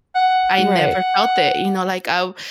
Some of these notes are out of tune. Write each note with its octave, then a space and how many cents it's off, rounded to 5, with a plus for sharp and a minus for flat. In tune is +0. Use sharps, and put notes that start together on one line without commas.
F#5 +5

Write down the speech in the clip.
I right. never felt it. You know, like I,